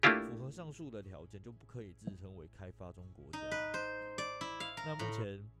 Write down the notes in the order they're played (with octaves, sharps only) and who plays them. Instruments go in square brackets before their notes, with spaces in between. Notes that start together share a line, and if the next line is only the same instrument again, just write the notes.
[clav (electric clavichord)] A3 A#3 D4 E4 F4 G4
[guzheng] D#4
B4
C5
D5
E4
F5
A#4
A2